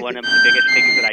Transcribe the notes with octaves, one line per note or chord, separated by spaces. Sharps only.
G6
C7